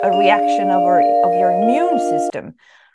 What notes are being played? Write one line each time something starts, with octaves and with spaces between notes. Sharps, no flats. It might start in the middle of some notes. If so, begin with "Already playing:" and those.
Already playing: G#4 D5 F5
D4
D5
F5
A#4
D#5
F4
D4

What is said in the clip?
a reaction of, our, of your immune system.